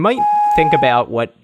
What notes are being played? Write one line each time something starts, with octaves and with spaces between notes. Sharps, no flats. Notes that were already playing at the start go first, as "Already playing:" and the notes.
G#5